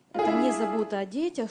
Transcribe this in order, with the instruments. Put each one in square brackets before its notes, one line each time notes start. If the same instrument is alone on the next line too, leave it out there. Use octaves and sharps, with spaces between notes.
[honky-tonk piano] F4
G#4
E4
E5
D4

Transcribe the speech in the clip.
это не забота о детях,